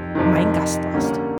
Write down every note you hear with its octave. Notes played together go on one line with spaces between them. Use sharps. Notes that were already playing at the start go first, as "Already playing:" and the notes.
Already playing: F2 C3 D#3
F2 C3 D#3
D3 G3 A#3 C#4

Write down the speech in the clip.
mein Gast warst.